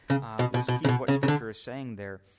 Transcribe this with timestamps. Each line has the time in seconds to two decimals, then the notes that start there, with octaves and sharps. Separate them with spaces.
0.10 C#3
0.39 B2
0.54 B2
0.68 B2
0.85 C#3
0.88 B2
1.08 C#3
1.23 C#3
1.28 D3